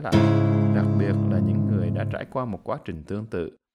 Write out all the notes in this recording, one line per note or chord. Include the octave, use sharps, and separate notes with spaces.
G#2 C#3 G#3 E4